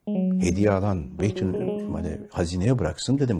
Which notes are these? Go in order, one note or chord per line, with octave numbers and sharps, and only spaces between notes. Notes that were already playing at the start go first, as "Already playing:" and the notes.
G#3
F#3
F#3
F#3
G#3
F#3
G#3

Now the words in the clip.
Hediye alan Beytül Male hazineye bıraksın dedim.